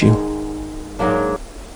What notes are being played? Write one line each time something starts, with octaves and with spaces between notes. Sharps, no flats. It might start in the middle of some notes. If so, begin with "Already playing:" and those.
Already playing: G#2 D#3 G#3
G#2 F#3 A#3 D4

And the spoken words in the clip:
you?